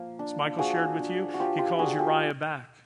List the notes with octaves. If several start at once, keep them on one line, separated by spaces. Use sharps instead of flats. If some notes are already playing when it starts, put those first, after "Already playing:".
Already playing: F3 A#3
D4
F3 F#4 G#4
D4
F#4
F3 F4 G4
F4 G4
D4 F#4 G#4
F4 G4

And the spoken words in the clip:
As Michael shared with you, he calls Uriah back.